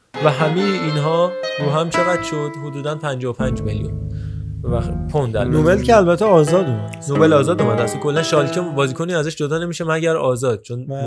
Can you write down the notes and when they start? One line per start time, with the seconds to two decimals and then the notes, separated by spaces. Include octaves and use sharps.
0.14 B2 G#4
0.38 F3 A#3 G#4
0.56 C4 D4 A4
0.88 C5
1.43 D#5
1.60 E2
1.94 E4
3.40 G#1 D2 A3
4.66 F#1 D#2 F3
5.35 D2 B2
6.26 G4
6.47 E3
7.15 G#2
7.59 G#3
7.78 G4
8.16 E4
8.36 E3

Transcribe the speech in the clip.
و همه اینها رو هم چقدر شد؟ حدودا 55 میلیون. و پوند البته نوبل که البته آزاد اومد. نوبل آزاد اومد. اصلا کلا شالکه بازیکنی ازش جدا نمیشه مگر آزاد چون بله.